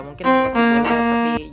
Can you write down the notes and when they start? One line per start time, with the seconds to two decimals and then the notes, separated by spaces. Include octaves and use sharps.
0.24 C4
0.55 A#3
0.86 A#3